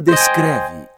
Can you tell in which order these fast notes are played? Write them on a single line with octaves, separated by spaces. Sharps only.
C5 D#5 G#5 G5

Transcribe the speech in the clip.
descreve